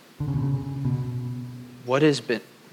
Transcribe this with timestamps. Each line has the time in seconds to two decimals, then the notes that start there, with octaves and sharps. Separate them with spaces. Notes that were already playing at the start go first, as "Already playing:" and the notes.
0.20 D3
0.28 C#3
0.35 B2
0.42 C#3
0.85 B2